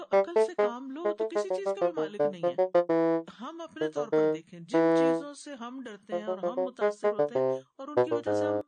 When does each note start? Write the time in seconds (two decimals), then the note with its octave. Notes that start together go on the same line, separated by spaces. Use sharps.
0.13 G3
0.36 A3
0.58 G#3
1.05 G#3
1.20 A3
1.35 G#3
1.50 F#3
1.66 G3
1.81 F3
1.97 D#3
2.19 D3
2.43 F3
2.58 F#3
2.74 F3
2.89 E3
3.81 D#3
3.96 D3
4.12 D#3
4.74 E3
6.12 F3
6.27 F#3
6.43 F3
6.57 F#3
6.81 G#3
7.04 G#3
7.19 D3
7.35 C3
7.97 B2
8.11 A#2
8.26 G#2